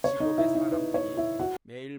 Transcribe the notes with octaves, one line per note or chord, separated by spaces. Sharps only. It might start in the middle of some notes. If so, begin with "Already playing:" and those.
C#5
D#4 D#5
E4 E5
D#4 D#5
B4
C#5
E4 E5
F#4 F#5